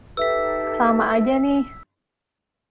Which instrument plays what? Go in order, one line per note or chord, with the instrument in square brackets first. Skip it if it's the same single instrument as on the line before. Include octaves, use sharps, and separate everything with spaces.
[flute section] D#4 G4 A4 [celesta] B4 E5 [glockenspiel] E6 B6